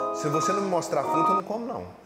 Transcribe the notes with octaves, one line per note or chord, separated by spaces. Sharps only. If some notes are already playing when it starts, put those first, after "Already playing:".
Already playing: G#3 C4 E4 D#6
D#6
D6
F#3 A#3 D#4 D6
D#6
D6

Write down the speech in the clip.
Se você não me mostrar fruto, eu não como, não.